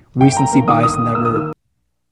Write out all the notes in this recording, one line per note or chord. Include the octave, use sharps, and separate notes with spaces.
G1 G5
G2 A#5
A#3
D#3 D#6
G1 D#6
G2
A#3 E6
D#6
D#3 E6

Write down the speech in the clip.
recency bias never